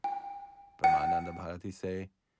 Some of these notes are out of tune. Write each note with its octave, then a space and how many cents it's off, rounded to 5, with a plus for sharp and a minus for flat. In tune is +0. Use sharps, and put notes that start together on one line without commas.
G5 +35
G5 -45